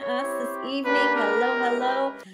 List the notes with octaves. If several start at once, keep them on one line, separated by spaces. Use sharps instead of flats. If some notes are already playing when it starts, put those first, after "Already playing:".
Already playing: C#5
C4 E4 G4
A#3 D4 G4 B4
A#4
G#3 C#4 E4 G4
B4